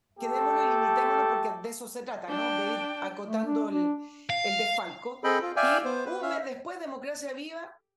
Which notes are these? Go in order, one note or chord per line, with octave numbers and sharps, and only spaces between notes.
A3 G4 A4
D4 G5
A3
D4
D4
F5
C4 G#4 A4 D#5 G5 B5
F4
D5 E5 F5 G5 G#5
B3 C5
B4
C#4 E5 F5